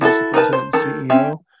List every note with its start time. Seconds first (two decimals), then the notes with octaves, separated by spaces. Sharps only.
0.01 E4 F#4 G#4 A4
0.34 D#4 A#4 B4 A5
0.53 C5
0.73 D#3 A4 A5
1.10 C4 C#4 E5